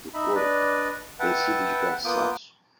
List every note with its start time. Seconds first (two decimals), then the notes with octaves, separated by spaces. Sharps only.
0.14 D#4 E5 B5
0.35 D4 B4 D5 D#5
1.20 B4 E5 F#5 G5 A5
2.05 A#3 B3 F4 D6 D#6 G6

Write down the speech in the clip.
do corpo, vencido de cansaço.